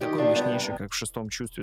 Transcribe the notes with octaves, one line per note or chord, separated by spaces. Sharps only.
D#3 D#4 G4
C3 D4 F4
G3 B3 D4
C3